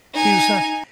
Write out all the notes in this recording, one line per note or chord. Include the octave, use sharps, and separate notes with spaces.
D#4 G#5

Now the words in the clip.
Det er jo så